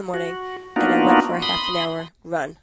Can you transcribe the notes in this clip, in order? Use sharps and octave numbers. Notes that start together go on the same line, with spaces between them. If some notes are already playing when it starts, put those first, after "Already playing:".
F#4
A#3 B3 D4 D#4 F4 F#4
B5 C6 D#6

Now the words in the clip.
the morning, and I went for a half an hour run.